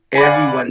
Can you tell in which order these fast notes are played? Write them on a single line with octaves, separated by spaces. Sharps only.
G#5 B5 D5 F#5 F5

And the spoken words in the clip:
everyone